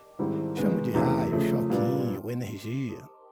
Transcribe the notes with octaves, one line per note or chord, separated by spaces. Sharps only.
G#2 D#3 G3 C4 E4
D#3 G#3 B3
E2 C3 E3 A3 C#4
C#3 F3 A3
A#2 G3 B3 D4 F4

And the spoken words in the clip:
Chamo de raio, choquinho, energia,